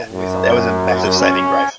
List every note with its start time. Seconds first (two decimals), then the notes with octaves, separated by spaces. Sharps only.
0.13 F#2
1.19 C#4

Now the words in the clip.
probably something That was a reduced- massive saving grace.